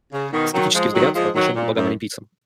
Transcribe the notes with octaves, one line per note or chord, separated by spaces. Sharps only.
C#3
B2 D#3
D#3 F#3
F3 G#3
D#3 F#3
F3 G#3
D#3 F#3
A#2
F#2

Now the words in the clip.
скептический взгляд по отношению к богам-олимпийцам.